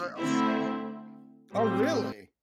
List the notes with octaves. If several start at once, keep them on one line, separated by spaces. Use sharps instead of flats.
D3 A3 C4 E4
A2 G3 C4